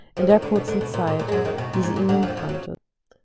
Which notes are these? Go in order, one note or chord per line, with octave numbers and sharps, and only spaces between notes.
F2 F3
D#2 D#3
D2 D3
B2
D2 D3
B2
A#2
A#2
A#2
G#3
F#2 F#3
D#2 D#3
B2
A#2
G#2
A#2
D2 D3
F2 F3
F3
F#3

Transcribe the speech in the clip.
in der kurzen Zeit, die sie ihn nun kannte.